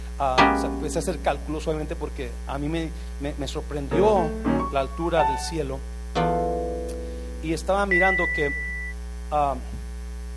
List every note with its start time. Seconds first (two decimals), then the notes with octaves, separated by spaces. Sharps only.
0.38 G#3 A#3 B3 C#4 F#4 G4
3.91 C#3 F#3 A3 A#3
4.16 A3
4.45 A#2 D#3 F#3 C#4
4.60 C#6
5.17 F#5 A5
6.15 E2 B3 E4 F4 A4 D5
7.91 B6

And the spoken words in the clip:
uh, empecé a hacer cálculos, obviamente, porque a mí me, me sorprendió la altura del cielo y estaba mirando que